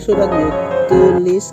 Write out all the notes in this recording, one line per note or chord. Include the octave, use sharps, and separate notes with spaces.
F#2 F3 G#3 C#5
D#5
C#5
C5
F2 C#3 F3 G#3 G#4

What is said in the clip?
surat you tulis